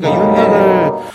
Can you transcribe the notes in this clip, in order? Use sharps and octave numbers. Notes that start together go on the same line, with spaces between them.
F#2 B2 D3 G3 A#3 D#4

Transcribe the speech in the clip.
그러니까 윤석열 예.